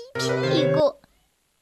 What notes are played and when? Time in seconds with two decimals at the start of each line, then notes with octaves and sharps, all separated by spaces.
0.15 C3 A#4
0.29 B4
0.43 D#3 C5
0.57 C#5